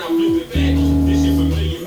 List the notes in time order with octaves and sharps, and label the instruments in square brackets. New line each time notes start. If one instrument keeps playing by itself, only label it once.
[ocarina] E4
[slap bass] D#2 [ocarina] C#4